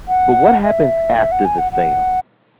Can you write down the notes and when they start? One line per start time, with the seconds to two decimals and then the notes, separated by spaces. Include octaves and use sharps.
0.08 F#5
0.64 E5
1.18 E5
1.32 F#5
1.45 G#5
1.59 F#5
1.72 F#5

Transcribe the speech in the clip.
But what happens after the sale?